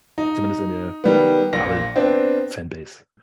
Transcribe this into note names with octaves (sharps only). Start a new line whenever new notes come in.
D#4
D#3 G3 B3
A#1 A#2 A#6
B3 C4 D4